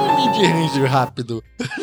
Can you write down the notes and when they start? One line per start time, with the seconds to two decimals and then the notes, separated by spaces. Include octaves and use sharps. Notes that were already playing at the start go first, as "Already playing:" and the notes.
Already playing: D#2 C#3 F#3 G#5
0.09 A5
0.27 A5
0.44 A#5